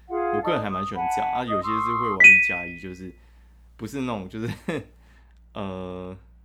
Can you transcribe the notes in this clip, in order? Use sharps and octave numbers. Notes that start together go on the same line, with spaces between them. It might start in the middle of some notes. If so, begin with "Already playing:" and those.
F4 G#4 F5 F#5
D#4 A4 D5
D#6
F#5 G#5 A5 B5
D#5 D#6
C6 C#6 D#6 E6
B6 D#7